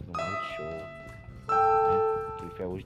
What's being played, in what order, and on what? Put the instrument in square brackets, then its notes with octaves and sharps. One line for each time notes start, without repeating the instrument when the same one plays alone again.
[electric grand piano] E5 D#6
[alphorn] A4 [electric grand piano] G5 E6